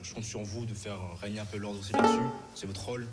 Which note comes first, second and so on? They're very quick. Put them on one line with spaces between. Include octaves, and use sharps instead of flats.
C#4 A#3 A4